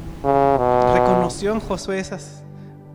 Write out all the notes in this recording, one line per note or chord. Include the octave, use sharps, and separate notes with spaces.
C#3
B2